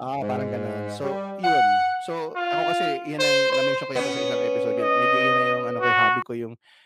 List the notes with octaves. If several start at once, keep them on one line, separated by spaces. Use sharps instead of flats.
G#2
G3
F#5
F4
C5
C5
B3 C#4
D#5
F#4